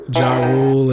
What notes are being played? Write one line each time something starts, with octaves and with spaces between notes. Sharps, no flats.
E3
G3
D3
G#3
D#3